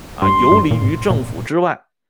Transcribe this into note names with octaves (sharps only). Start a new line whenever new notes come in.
G2 C6
G2
A#2
G#2
A#2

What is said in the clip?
啊，游离于政府之外，